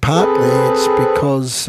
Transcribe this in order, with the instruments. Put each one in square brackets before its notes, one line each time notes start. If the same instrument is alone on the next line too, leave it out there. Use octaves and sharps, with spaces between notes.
[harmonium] C4 G#4 A4 B4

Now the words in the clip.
partly it's because